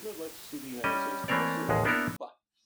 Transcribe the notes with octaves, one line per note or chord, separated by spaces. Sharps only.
G3 C#4 D#5
E3 A3 A#3 C4 C#5 D5
A1 D#2 G#3
A#3 B3 D4 E4 A4 A#4